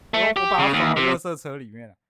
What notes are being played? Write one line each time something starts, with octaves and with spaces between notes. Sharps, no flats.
A3
G4
C#3
D#2
C3